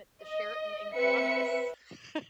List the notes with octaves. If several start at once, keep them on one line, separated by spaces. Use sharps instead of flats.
D#5
C4 B4 E5 C#7